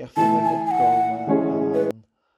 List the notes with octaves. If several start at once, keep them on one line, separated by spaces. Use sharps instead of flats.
E3 A3 E4 A5
G#5
G#5
F#5
E3 G#3 C#4 G#4
B4